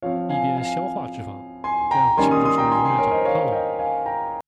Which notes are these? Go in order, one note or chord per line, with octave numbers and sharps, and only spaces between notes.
F3 C4 C#5 F5
F5 G#5
F5 G#5
G#5 C6
G5 A#5
D#3 G3 A#3 C#4 G#5 C6
C6 D#6
C6 D#6
G5 A#5
G#5 C6
G#5 C6
A#4 C#5
C5 D#5
C#5 F5
D#5 G5
F5 G#5
G5 A#5